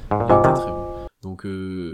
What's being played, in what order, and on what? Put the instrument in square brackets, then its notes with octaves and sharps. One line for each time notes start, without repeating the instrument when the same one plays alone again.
[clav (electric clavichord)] G#2
A#2
[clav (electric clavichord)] G#2 C3 [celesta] F4 C5 D#5 G#5 D6
[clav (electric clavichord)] C3 D#3